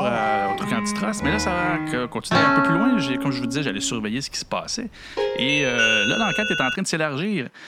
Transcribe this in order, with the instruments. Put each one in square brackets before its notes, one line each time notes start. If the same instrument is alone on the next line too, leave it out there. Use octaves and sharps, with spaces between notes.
[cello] G4
G#3
D#2 B4
D#3
[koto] A3 C#4
[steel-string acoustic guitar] G#4 A#4 C5
[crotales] E7
F#6 F7